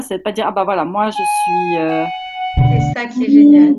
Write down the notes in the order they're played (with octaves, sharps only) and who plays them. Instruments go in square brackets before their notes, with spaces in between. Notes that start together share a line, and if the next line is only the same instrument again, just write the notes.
[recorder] G#5
F#5
[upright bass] B2 D3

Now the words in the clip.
C'est pas dire, ah bah voilà, moi, je suis, euh, C'est ça qui est génial.